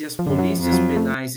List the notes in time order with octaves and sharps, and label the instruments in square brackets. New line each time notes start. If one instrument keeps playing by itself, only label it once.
[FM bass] F3
[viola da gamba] F#2 [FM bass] D3
[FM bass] F#3
F3
[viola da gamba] F2
[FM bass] F#3
A3